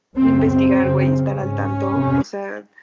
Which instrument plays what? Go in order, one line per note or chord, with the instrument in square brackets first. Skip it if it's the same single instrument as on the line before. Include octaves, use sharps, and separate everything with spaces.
[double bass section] F#2 C#3 C4
C4
F#2 C#3
G#2 C#4
F2 C3